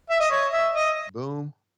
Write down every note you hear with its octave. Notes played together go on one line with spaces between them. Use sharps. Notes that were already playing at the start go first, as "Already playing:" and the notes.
E5
D#5
C#5
E5
D#5